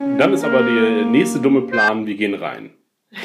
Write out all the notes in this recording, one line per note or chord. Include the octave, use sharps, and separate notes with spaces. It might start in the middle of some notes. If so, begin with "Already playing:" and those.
Already playing: C#4
A#3 A#4
C5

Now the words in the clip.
Dann ist aber der nächste dumme Plan, wir gehen rein.